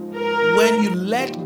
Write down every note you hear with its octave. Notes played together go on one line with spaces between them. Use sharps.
A#4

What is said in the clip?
when you let